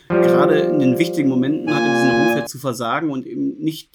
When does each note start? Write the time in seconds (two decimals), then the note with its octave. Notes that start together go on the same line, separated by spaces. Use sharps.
0.10 F3 G3
1.67 A#2 G#5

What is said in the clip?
gerade in den wichtigen Momenten hat er diesen Ruf ja zu versagen und eben nicht